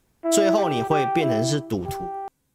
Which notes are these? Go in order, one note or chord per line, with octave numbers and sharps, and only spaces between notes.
E4
G4
G4
E4
G4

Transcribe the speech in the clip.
最后你会变成是赌徒，